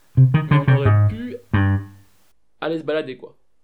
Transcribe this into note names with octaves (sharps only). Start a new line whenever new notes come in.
C3
D#3
D3
C3
G#2
G2